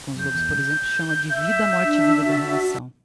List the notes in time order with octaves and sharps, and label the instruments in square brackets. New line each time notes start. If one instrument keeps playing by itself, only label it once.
[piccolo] G6
[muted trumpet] E5
[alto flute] D4
[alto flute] F#4 [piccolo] A5